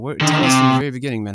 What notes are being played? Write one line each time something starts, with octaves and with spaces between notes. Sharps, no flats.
D3 D#3
C3